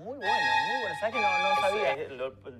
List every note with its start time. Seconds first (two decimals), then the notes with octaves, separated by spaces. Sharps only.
0.22 G#5 A5 G#6 A#6
1.13 G#5 D6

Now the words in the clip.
Muy bueno, muy bueno. ¿Sabes que no, no sabía? es- lo,